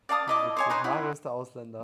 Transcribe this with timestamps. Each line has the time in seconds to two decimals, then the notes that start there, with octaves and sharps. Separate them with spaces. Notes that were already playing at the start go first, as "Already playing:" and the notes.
0.09 D5 F5 A5 D#6
0.28 E4 D#5 D6
0.57 C5 C#5 G#5
0.70 D#4 B4 C5
0.84 E4 F#5